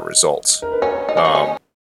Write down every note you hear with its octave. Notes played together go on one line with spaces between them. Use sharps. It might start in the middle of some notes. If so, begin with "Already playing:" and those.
Already playing: D#5
A#4
B4
C#4 C#5
D#4
C#4
D#4
C#4